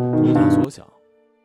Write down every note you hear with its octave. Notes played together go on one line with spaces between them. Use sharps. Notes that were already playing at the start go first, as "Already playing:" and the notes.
Already playing: B2
D#3
G2